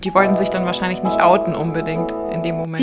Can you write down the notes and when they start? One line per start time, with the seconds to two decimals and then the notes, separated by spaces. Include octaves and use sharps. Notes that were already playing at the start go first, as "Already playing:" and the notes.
0.06 G#5
0.16 B2 G#3 B3 E4 D5 F#5
1.04 A2 G#3 B3 E4 E5 G#5
1.94 A2 E3 B3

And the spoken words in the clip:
Die wollten sich dann wahrscheinlich nicht outen unbedingt in dem Moment.